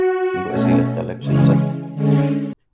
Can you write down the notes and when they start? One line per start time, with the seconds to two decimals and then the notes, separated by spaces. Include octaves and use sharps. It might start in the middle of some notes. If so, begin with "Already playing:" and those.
Already playing: F#4
0.47 B2 A3 C#4
1.20 C#3 E3 G#3 C#4
1.94 D3 G#3 C#4